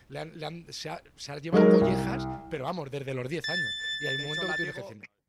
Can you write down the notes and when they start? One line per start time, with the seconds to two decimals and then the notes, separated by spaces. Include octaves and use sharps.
1.52 F#3 G#3 D#4 A#4
1.81 C2
3.44 A6